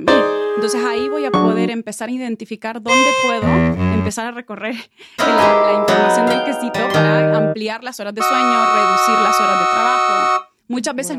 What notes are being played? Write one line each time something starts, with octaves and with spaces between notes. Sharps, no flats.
D#4 G#4 C5 D5
F#3 D4 F#4 C#6
C5
E2
F#2
B3 C#4 D#4 E4 A#4 C5
G#3 E4 G4 G#5 C6
F#3 B3 D#4
F5 G5
G3
D#3 C6
F#4 D#5 C#6 E6